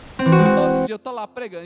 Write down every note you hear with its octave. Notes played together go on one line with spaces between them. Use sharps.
C4
E3
F#4
G#3
F#4